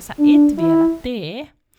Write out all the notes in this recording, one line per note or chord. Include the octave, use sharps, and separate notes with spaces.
D4
E4